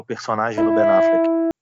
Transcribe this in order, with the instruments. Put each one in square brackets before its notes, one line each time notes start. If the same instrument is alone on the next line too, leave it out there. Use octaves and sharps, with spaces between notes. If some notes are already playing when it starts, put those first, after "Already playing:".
[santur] E4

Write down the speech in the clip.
o personagem do Ben Affleck,